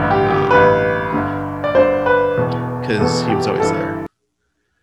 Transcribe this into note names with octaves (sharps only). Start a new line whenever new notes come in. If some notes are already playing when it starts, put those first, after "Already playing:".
Already playing: A1 G2 D3
G4
G4
A1 G2 D3 B4
G1 G2 D3
D5
G1 G2 D3 C5
B4
E1 E2 B2
E1 E2 B2 A4
G4
G1 G2 E3 A4